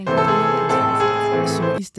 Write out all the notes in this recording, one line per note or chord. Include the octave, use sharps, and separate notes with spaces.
C3 E3 A3 C4 C5
A4
G#4
A2 G#3 C4 A4
G#4
A2 E3 A3 C4
C5